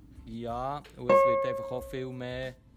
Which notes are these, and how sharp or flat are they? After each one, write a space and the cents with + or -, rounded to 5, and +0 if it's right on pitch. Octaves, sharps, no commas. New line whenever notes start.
C#5 -35